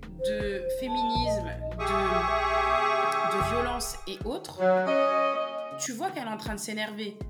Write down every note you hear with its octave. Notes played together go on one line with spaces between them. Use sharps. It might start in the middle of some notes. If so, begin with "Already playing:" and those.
C5
A5
D#5
G4 G#4 E5 C#6 D#6
F#3
C#4 D#5